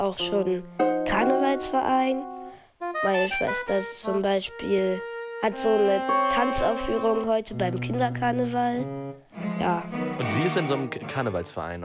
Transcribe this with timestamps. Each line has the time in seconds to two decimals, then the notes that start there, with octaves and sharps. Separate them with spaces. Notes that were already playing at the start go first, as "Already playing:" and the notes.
0.19 F3
0.79 D#4 C5 F#5
1.21 C4 F#4 F5
2.81 F4
2.94 D#5
3.14 A5
3.31 G5
3.47 B4
3.67 A#4
4.03 A3
4.49 A#4
5.55 C4
6.09 C#5
7.52 B2
8.75 C#3
9.32 E3 F3 G#3
9.90 D#3 F#3 B3
10.21 D#3 E3 A#3 D#4 F#4 G4
11.01 D3